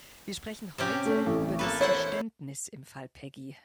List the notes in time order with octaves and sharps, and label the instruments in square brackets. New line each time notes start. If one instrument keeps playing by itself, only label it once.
[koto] C3 C#4 G4
[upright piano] A3
A1
[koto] A#3 A4 B4
[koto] E4 C5 F#5 [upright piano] C#5